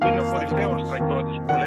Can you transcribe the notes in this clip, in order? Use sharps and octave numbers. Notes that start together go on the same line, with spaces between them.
F2 D#3 A#3 F5
F2 D#3 A#3
F2 D#3 A#3
D#3 F#5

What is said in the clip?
που είναι ο στα δικά κορυφαίος μας. στρατιώτης που Βέβαια.